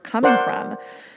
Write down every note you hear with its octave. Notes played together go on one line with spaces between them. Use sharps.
A#4 C5 D5 F#5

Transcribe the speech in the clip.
coming from.